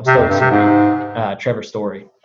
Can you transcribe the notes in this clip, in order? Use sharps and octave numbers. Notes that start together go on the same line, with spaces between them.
C3
F2
G2
C3
G#2